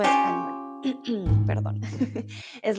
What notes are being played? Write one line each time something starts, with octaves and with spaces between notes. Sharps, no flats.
C#4 F4 G4
G#2 E4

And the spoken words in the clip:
español. Perdón, es